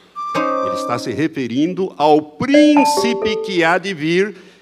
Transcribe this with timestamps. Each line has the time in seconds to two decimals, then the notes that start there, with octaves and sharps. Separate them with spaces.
0.16 D6
0.35 C#4 D#4 C5
2.54 D5
2.77 A5
2.97 G4
3.22 A4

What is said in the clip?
Ele está se referindo ao príncipe que há de vir,